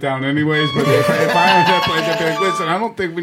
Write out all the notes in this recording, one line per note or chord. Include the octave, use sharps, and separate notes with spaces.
C#6
D5
A5
C#6
A3
D6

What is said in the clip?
down anyways. But if, if I owned that place, I'd be like, listen, I don't think we